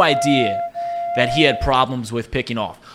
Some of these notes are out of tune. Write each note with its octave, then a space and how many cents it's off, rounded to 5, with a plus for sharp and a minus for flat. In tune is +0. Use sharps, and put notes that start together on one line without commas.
F5 -30
F5 -20